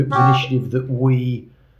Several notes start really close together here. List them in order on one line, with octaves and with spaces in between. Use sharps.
C#4 G4 F#4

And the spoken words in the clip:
It was an initiative that we